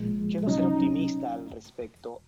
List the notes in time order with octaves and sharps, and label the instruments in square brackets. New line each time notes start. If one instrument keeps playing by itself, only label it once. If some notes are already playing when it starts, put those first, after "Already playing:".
Already playing: [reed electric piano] A#2 F3 G#3
[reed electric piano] C#2 C3 F#3 C#4 [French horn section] D#4